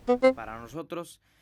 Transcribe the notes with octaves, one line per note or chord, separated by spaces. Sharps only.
B3
C4